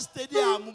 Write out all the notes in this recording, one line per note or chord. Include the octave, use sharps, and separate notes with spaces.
G#4
G4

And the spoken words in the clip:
stadium